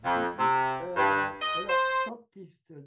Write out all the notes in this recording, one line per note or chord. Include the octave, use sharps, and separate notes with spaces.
F2
C3
G2
D#5
C5